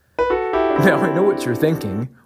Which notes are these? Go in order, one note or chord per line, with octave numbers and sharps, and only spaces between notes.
B4
F#4 A4
E4 G4
D4
C4 E4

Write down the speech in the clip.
Now, I know what you're thinking.